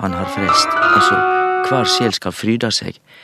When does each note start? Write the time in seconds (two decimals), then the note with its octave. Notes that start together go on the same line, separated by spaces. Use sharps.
0.08 C4
0.22 C#4
0.35 D4
0.49 D#4 D6 E6
0.66 E4
0.77 F#6
0.82 F4 D#6 F6
0.98 F#4